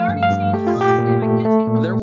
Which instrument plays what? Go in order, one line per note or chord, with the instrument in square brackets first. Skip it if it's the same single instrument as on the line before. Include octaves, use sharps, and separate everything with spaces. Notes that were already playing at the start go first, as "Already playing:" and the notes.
Already playing: [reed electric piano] F3 A3 F5
G2
F5
G2
A3 G4
F4
A#2 G4
A#2
A3
A3
A#2